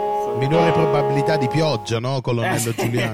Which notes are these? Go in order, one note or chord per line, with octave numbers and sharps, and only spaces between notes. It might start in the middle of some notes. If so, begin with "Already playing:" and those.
Already playing: F#3 G#3 C#4 G#4
G#3 A#3 C#4 F4 A#4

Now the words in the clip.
solitamente- Minore probabilità di pioggia, no, colonnello Eh, Giuliano?